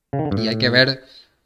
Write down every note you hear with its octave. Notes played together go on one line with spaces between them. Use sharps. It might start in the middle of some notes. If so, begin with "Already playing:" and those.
C#3
D#3
D3
G2
A2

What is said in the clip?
y hay que ver